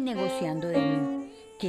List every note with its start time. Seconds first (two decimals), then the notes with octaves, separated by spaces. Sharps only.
0.15 C4
0.73 A#3 C#4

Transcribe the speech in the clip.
negociando de mí, qué